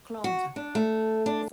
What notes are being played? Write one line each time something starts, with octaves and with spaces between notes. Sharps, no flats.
F#4
D4
A3
D4